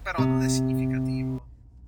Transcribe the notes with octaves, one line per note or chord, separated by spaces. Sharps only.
C3